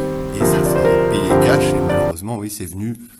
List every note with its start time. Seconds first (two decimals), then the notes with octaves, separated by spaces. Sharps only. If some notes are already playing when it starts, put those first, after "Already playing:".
Already playing: D#3 G3 C4
0.40 D2 C3 F3 A#4
0.66 D5
0.75 C5
0.85 A#4
1.30 G2 D3 F3 C4 G4
1.89 D5